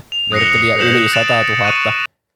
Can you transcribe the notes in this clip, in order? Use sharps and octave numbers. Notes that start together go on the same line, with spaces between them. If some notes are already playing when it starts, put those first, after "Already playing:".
F7
D#6 F#6 A#6 C7 C#7
D#6 G6 C7 C#7 E7 F#7
D#6 F#6 A6 D7 E7
C#6 F#6 D#7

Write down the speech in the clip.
Se Niin, yritti okei. yli 100 000.